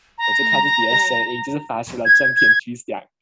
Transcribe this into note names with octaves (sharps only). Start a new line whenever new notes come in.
A#5
G#6
G#6